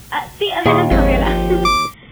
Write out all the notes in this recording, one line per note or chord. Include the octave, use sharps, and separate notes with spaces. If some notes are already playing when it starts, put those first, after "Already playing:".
D#2 A#2 G#4
G#1 F2 G#3 C4 C#4
F3 G4
D6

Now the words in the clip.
Ah, sí, adelante, Fabiola.